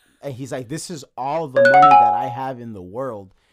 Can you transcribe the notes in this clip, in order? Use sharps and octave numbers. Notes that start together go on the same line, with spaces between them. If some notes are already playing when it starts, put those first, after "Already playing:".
C#5
F#6
F#5
E6
G#5